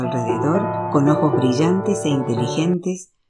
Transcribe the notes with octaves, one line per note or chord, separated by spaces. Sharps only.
F3 E5
A2
F3 D#5
F3
A2 D5
A2
A3
A3
D3 C#5
D3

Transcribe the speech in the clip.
alrededor con ojos brillantes e inteligentes,